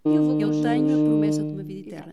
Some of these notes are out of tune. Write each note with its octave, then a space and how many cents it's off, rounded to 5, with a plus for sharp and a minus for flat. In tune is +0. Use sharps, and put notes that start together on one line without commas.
D#3 -40